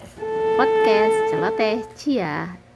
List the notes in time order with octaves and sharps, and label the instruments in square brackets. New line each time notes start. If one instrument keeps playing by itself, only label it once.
[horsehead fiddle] A4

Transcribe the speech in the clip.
podcast Celoteh Cia.